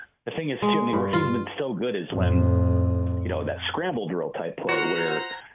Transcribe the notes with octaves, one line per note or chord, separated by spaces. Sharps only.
G#3
G2
F4
F2 A2
F4 F#4 C5 F#5 A#5 C6 F6 F#6